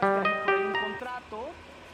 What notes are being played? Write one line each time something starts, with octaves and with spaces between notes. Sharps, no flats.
G3
D#5
G4
A#5